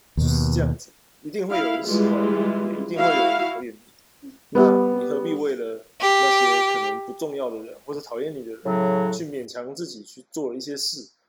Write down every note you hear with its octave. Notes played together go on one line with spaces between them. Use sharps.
D#2 B2
E4 F5
E3 G3 G#3 F4
E4 F#4 F5
G3 B3
G4
A2 C#3 F#3